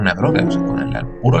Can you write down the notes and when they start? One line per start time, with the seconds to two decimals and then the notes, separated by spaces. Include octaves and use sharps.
0.21 B3
0.28 D#3
0.34 F3
0.41 E4
0.47 C#4